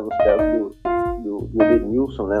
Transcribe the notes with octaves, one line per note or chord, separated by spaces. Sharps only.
F5
D#5
D5
D#4 D#5
F4 F5
D#4 D#5